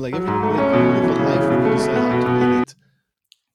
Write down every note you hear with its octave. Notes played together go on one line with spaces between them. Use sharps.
F#3
G#2
A3
C#4
B2
B2
E3
C#3
C#3
B2
A3
A3
B3
B2
B2
B3